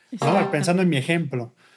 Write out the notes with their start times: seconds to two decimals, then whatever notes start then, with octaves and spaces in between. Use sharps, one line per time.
0.22 A#3
0.27 D#4
0.32 C4
0.37 G3